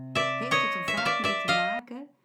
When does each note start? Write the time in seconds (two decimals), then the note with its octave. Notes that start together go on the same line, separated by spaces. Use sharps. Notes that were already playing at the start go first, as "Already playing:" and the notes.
Already playing: C3
0.15 D5 E5
0.51 C#5 D#5
0.88 E5
0.97 F5
1.05 D5 E5
1.24 D5 E5
1.48 D#5 F5